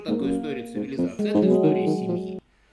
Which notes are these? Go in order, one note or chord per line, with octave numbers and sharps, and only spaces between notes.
G#2 A#3
F#2
G#2
F2
G#3
G#2
G#3
F#3
B2
D#3
D#3
F3